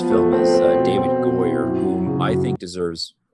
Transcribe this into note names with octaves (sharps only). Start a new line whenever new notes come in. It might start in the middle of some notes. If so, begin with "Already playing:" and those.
Already playing: F3 B3
A3
C4
C4
B2
C4
B2
E4
F#2
F#3
C#3
F#2